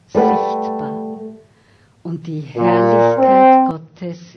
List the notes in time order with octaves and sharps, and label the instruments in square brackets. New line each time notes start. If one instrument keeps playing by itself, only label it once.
[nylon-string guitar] G3 A3 B4 F#5
[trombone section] A#2
C4